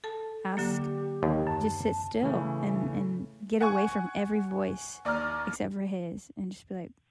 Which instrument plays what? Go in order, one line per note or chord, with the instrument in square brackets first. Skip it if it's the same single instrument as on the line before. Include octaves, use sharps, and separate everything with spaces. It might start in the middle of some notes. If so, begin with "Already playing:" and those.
[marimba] A4 A5
[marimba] D3 F#3 A#3 [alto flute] G4
[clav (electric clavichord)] D#2
[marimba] F#2 [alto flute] A5
[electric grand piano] A2 C#3 E3 A3
[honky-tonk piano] F#5 G#5 C#6
D#2 D5 A#5 F6